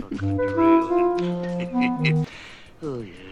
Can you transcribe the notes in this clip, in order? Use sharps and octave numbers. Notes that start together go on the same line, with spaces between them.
G2
B4
E4
F4
F3
B3
D#3